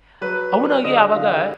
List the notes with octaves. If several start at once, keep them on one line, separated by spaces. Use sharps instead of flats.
F#3 B4
D4
D3 D#5
D3 F5